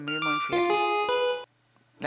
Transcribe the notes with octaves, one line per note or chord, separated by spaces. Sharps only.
F6
D6
F4
G#4
B4